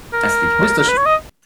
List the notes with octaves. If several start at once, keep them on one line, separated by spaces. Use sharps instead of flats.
A#4
A#4
B4
C#5
D#5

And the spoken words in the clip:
Ezt így biztos, is itt.